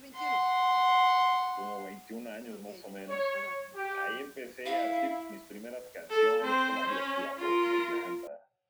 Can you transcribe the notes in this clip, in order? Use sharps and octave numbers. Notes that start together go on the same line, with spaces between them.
F#5 C6
C#5
G4
E4 F5
A4
C4 C5
C#4
F4 A#4